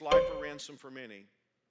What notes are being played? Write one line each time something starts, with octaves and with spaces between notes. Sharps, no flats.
C5